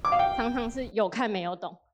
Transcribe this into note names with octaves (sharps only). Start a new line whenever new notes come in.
D6
F5
G5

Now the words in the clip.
常常是有看没有懂。